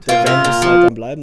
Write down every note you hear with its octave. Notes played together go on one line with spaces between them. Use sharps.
A#3 F4
C3 F4
A#2
F3